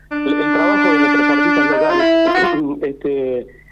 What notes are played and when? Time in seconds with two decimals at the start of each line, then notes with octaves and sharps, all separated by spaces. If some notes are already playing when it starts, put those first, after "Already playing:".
0.11 D4
1.72 D#4
1.89 F4
1.99 E4
2.26 F4
2.35 F#4
2.44 F4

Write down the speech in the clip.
el, trabajo de nuestros artistas locales. este,